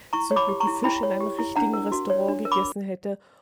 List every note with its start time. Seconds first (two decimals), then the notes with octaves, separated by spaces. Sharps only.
0.13 E4 A#5 C#6
0.31 C#5
0.36 B5 D6
0.49 G4
0.60 A#5 C#6
0.67 E4
0.84 E4 G5 B5
1.03 C#5
1.20 G4
1.39 E4
1.56 D4 F#5 A#5
1.73 A#4
1.92 F#4
2.10 C#5
2.28 D4
2.45 A#4
2.52 B5 D6